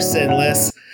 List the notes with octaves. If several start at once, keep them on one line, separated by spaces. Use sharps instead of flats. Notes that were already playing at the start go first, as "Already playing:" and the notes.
Already playing: A2 D3 F#3
A2
A2 F#5
A2